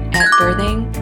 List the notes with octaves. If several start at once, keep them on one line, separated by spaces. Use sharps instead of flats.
A#6
G#6
F#6
D6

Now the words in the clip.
at birthing